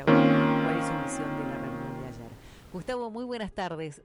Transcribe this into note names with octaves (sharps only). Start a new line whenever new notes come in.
D#3 A#3 C4 C#4 F4